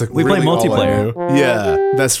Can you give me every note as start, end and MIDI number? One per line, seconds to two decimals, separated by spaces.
0.13 0.61 66
0.68 1.00 60
1.17 1.54 53
1.65 2.02 67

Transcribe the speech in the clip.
like We play really all I multiplayer. knew. Yeah, that's